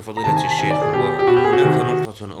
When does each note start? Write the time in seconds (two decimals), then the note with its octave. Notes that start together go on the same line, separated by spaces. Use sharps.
0.17 A#5
0.24 C3 D#3 A5
0.36 G#5
0.47 A5
0.59 C3 G#5
0.62 D#3
0.71 D5
0.81 G#4
0.93 B2 G4
1.19 G4
1.27 B2 F#4
1.37 G4
1.44 G#4
1.53 F#4
1.62 C3 D#3